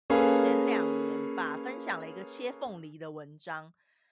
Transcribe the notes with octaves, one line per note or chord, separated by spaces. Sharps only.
A#3 C#4 G#4 A4 B4 F5